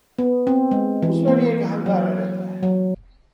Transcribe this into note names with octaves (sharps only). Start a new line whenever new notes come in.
B3
C4
G#3
E3
A#3
F#3
F#3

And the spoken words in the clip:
उसमें भी एक अहंकार आ जाता है।